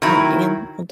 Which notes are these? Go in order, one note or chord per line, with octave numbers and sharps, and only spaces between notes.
D#3 F#3 E4